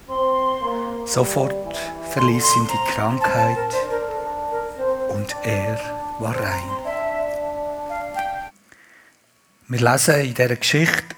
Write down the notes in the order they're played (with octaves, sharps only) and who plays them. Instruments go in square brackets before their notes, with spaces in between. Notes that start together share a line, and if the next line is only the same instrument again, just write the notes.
[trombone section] C4 [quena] C6
[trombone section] A#3
G3
E3
[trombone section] D3 [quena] C6
[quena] C6
[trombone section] C4 [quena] A#5
[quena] A5
A5
A#4
[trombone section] D4 [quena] C5
[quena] A#4
A4
A#4
[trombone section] C4 [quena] C5
[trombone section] D4 [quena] D5
[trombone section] D4
[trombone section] C4 [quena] C5
[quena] A#5
C6
[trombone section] D4 [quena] E5
[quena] F5
G5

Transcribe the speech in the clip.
Sofort verließ ihn die Krankheit und er war rein. Wir lesen in dieser Geschichte,